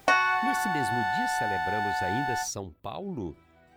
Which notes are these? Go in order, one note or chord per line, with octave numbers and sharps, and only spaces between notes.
F#4 F#5 A5